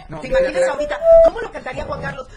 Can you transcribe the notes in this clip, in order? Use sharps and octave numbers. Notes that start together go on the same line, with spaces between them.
C5
C5
D5
E5